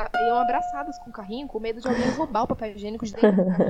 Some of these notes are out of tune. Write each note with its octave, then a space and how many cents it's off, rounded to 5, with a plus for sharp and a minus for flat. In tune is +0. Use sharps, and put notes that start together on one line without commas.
F5 +40